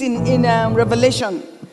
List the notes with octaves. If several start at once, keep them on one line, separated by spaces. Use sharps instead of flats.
A#1 E3
B1 A2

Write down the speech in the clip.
in, in um, Revelation